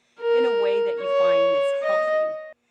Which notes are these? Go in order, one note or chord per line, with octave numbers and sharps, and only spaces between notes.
A#4
C#5
D#5